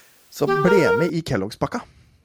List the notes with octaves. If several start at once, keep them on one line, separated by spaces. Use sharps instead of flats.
G4
A#4
A#4